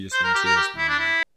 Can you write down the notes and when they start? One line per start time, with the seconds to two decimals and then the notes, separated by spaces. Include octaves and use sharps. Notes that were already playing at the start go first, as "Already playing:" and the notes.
0.13 C5
0.24 A#4
0.34 G4
0.45 A#4
0.56 G4
0.77 E4
0.89 D4
0.99 E4